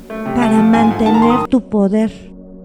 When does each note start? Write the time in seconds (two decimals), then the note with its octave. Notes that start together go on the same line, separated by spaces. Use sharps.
0.10 A3
0.26 C3
0.42 A3 A5
0.57 F3
0.74 G#2 G#5
0.90 G#2
1.06 D#3 A5
1.14 A#5
1.22 D#3 C6
1.30 D#6